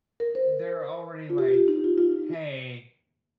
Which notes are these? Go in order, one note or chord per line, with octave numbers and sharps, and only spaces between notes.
A#4
C5
F4
G4
G4
F4
D#4
F4
F4